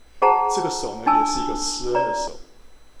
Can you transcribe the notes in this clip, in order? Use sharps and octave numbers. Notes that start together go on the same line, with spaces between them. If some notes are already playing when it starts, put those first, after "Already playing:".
F#4 G#4 C5 F#5 A5 A#5
D4 D#4 G#5 A5 E6
D5 A#5